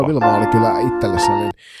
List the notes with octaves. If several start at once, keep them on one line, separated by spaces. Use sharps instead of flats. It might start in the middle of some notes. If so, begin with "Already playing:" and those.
A#3 D4 F4 A5
A5
A#5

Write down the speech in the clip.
Joo, Vilma oli kyllä itselle sellainen